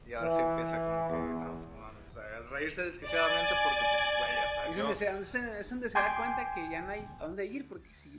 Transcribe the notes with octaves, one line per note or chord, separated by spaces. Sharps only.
E3
E2
D5 G#5
G5 G#5 C6 D6 G6